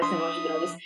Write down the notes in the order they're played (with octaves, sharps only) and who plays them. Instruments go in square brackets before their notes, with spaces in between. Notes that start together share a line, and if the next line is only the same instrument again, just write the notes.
[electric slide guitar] F3 E5 [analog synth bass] D4 [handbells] C6 [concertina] D#6